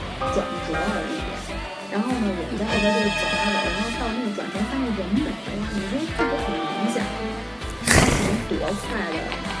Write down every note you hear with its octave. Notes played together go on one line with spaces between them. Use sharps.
C4 D6 D#6
D#5 F5 G5
D#5 A5 D#6 G#6
A#3 F4 G5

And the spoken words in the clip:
转折而已。然后呢，我们在后边就是走啊走，然后到那个转折发现人没了，你说这不很明显吗？他可能多快的